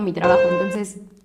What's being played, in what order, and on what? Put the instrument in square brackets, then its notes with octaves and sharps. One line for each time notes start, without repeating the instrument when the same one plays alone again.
[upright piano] C5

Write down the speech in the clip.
mi trabajo. Entonces,